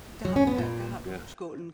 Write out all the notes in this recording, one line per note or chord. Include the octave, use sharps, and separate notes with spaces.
F#3
C#4
B3
A#2